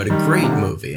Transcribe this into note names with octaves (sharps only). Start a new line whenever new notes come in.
D#3 G3
A#2
C3
D3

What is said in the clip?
it, a great movie,